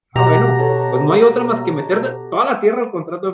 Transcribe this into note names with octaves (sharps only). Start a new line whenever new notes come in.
B2 G4 F#5 A#5 A#6
A4 C#5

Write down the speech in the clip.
Ah, bueno, pues no hay otra más que meter toda la tierra al contrato de